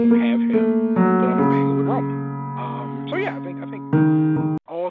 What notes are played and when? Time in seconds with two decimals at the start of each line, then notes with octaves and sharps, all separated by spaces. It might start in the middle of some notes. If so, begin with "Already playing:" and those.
Already playing: A#3
0.11 A#3
0.53 A3
0.96 F#3
1.39 C#3
3.93 D#3
4.36 D#3